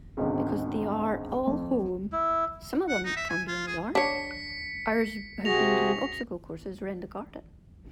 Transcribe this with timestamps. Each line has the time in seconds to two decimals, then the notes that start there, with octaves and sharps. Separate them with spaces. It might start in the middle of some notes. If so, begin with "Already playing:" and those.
0.17 G#1 C#2 G#2 B2 D3 D#3
1.47 F2
2.12 E4
2.89 F#5
3.05 D#4
3.16 E5
3.30 G#5
3.48 F4
3.68 G#4
3.95 D4 C#5 B6 C#7
5.45 C3 F#4 G#4 A#6 F7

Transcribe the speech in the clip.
because they are all home. Some of them can be in the yard. Ours have been doing obstacle courses around the garden.